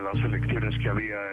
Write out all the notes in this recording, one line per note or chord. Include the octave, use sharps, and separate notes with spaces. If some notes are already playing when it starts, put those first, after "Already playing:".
A#1 A#2 D3